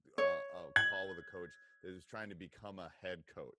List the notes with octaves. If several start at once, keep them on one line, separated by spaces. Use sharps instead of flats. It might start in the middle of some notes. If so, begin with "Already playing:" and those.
C#5
G#6 F#7